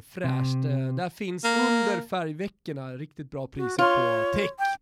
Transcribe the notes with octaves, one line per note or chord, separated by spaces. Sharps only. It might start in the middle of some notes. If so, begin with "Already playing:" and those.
C3
A#3
F#4
F4 C#5
G5